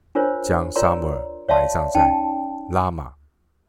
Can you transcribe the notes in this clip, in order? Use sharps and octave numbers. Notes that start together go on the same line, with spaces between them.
D4 F4 A#4 C5 C#5
F4 A#4 C#5 D5 A#5 C6
C#5 D5 E5 F5 A5 C6
C#4 D#4 G5 A5